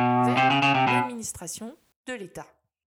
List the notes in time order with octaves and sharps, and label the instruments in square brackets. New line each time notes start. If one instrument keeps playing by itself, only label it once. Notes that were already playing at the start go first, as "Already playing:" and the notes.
Already playing: [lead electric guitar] B2
C3
C#3
C#3
C3
B2